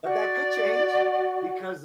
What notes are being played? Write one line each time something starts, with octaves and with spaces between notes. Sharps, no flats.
F#4 D5